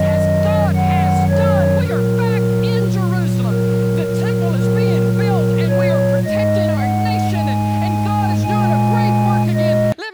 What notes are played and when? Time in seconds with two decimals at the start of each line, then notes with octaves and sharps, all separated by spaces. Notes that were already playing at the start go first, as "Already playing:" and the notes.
Already playing: F#2 D#3 F#3 D#5
0.75 F#5
1.30 C#5
1.85 A#2 F#3 A#4
3.49 A#4
4.04 A#2 F#3
4.59 A#4
5.14 A#4
5.70 C#5
6.24 G#2 G#3 D#5
6.79 F#5
7.34 G#5
8.44 A#2 G#3 G#5
9.53 D#5